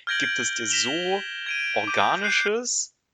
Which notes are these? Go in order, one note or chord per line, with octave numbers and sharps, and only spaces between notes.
F6 G6 G#6 A#6 D7 F#7
A#6 B6 E7 F7 G7
G#6 D7 D#7
D6 G6 D#7
F#6 G6 C7 D#7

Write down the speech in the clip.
gibt es dir so organisches